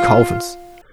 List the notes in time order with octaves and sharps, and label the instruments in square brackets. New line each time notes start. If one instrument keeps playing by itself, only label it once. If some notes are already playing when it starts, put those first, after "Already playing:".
Already playing: [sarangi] F4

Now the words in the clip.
kaufen es.